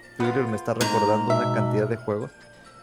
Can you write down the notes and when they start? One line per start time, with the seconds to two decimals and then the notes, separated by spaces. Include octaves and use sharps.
0.20 B3 F4
0.81 G#2 A#5
1.30 B2 E5